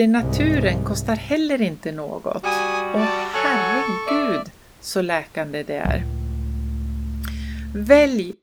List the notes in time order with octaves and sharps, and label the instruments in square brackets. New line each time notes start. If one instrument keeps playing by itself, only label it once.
[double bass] C2 G#2
[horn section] G3 F#4 [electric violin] G#5 D#6
[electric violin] D5 A5
[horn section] F#3 F#5 G#5 [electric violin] A4 C#6
[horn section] D5 E5
[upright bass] C#2 A2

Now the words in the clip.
i naturen kostar heller inte något. Och herregud så läkande det är. Välj